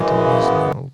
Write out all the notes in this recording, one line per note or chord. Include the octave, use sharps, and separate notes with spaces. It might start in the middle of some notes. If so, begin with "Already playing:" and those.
Already playing: F#2 C#3 E3 G#3
B3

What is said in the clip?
этого не знал.